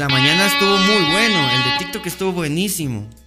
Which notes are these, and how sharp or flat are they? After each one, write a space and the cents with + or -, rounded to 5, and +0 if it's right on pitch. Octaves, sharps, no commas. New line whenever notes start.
C#4 +35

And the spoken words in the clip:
la mañana estuvo muy bueno. El de TikTok estuvo buenísimo.